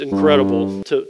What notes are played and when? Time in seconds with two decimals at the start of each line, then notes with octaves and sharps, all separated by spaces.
0.12 G2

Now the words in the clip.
incredible to,